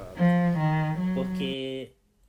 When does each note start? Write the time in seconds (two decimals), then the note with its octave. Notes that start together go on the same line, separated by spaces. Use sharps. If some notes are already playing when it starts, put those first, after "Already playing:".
0.16 F3
0.57 D#3
0.98 F#3